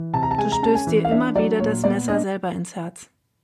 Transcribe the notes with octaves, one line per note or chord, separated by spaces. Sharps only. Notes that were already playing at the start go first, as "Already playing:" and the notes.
Already playing: E3
C3 A5
A#5
A5
G#3 G#5
A#5
C#4 A5
G#5
E3
F5
D4 E5
F#3 D5
A#2 C#5
B3 D5
D4 D#5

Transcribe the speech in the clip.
Du stößt dir immer wieder das Messer selber ins Herz.